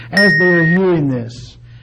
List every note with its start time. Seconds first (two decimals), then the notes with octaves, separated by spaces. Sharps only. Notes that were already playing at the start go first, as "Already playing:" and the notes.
0.17 A#6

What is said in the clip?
As they are hearing this,